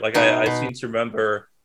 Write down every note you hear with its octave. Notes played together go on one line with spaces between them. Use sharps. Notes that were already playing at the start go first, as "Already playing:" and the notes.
B2 D#4
B2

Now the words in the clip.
Like I, I seem to remember